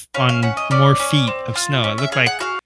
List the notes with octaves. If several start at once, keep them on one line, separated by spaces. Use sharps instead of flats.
C#4 F5
F5
C#4 F#5
D#5
C#4 D5
C#4
C4
F4
C#4
E5
G#4 F5
F#5
F#4 F5